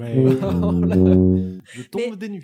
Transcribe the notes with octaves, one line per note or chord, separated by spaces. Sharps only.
C3
F2
F#2